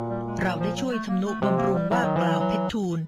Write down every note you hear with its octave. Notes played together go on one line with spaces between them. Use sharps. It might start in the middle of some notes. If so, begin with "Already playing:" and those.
Already playing: A#2
G3
G#3
F#3
F3
F#3
A3
A#3
A3
C3 G#3
A#3
G3
E3 F#3
D#3 F#3
E3 F3
F#3
F#3